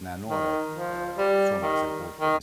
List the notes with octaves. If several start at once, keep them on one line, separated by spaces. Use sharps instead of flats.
D#3
F3
G3
D#3
D#3